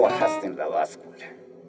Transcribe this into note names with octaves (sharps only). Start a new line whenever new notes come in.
D4
F#4
F#3
D#4